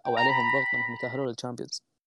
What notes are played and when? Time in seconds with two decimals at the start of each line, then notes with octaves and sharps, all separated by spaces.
0.05 G5
0.17 A#5
0.28 B5